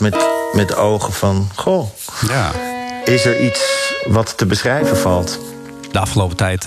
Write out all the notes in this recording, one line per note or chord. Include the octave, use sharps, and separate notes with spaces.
E4 A#4 D#5
B3
C#5
C#5
C#3 A#3 C#4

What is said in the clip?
met, met ogen van... Goh, Ja. is er iets wat te beschrijven valt? De afgelopen tijd